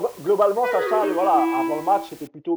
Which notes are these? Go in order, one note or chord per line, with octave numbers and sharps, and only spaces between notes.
B4
A#4
G#4
F#4
D#4
E4
E4